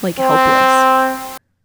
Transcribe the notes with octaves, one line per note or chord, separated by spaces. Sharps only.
C4